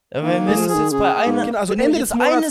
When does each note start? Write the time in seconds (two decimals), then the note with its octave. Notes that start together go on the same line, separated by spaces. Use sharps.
0.22 D#3 A#3
0.39 D#3
0.46 G#4
0.57 F3
0.69 G#4
0.74 D#3
0.92 C#3 G#4
1.15 A#3
1.26 G#2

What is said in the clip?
Ja, wenn, wenn du es jetzt bei einer, Genau, also wenn Ende du jetzt eine